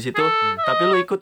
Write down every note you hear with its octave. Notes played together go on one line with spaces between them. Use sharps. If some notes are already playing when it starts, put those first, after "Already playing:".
G#4
A4
E5
D#5
C#5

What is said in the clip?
situ Hmm. tapi lu ikut